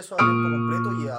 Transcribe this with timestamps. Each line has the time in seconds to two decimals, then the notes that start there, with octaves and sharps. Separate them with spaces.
0.18 A#2 C#6 D#6 F6 D7